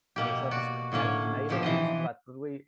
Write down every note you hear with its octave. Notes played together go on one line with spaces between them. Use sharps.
B2 A#3 G4
F#4 D5
A2 D3 A#3 C#4
B2 F3 G4
E3 C5 D#5